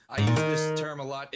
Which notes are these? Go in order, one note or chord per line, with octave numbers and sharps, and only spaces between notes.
G#2
A#2
D#3